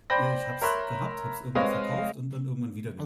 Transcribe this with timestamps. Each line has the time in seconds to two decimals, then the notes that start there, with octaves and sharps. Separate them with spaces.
0.10 C5 D5 G5 B5 G6 A#6
0.62 A#4 C#5 E5 B5 C6 F#6
1.55 G#3 C4 B4 C#5 D#5 F5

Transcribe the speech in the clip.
ja, ich hab's gehabt, hab's irgendwann verkauft und dann irgendwann wieder also.